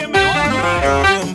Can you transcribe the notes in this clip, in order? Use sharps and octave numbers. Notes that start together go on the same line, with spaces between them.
G4
D4
C4
F3
C#3
G4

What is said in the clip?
es mejor, brother. Está bien